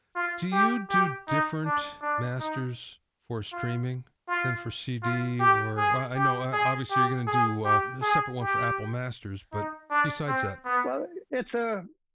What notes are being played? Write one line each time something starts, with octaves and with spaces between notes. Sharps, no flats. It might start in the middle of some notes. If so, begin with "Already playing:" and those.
F4
G4
G4
D#4
D4
D4
D#4
F4
F4
F4
G4
G#4
G4
G#4
G4
G#4
G4
G#4
G4
D#4
D4
C4
B3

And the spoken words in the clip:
Do you do different masters for streaming than for CD? Or well, I know uh, obviously you're going to do uh, a separate one for Apple Masters, but besides that, well, it's a